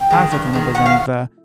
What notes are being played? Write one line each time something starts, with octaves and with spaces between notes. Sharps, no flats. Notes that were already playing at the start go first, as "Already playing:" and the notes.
Already playing: G5
D#3 G#3
G2
D#3 G#3
D#3 F#5
F5